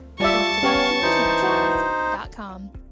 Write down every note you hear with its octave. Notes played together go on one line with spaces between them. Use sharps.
G3 F4 D5 E5 A5 C#6
B3 C#4 G4 C#5 F5
E3 D#4 C5
F#4